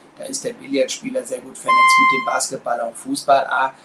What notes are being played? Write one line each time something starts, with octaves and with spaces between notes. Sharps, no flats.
C6